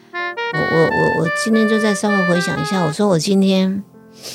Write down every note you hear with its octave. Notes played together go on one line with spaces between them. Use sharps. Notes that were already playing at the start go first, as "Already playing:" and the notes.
F4
A#4
F#4
A5
D5
D5
D5
G4
G#4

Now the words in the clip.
我我我我今天就再稍微回想一下，我说我今天